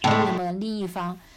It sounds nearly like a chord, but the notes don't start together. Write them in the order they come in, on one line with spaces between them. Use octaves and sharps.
A2 G#3 A3